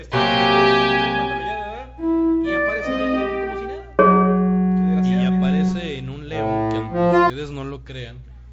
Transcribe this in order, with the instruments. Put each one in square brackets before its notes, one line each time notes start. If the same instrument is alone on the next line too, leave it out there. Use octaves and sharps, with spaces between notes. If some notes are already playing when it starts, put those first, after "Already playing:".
[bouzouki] C3 F#3 A#3 [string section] G4 [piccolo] G#5
[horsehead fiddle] E4
D5
C4 D#5
G4
[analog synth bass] F#3 [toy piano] G#4 C#5
[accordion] A2
F3
F4